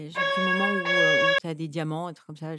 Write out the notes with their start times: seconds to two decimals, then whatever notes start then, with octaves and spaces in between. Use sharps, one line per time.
0.15 C#5
0.85 C#5